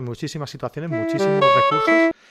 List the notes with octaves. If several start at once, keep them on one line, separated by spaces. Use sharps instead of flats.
E4
G3
C#5
A4
E4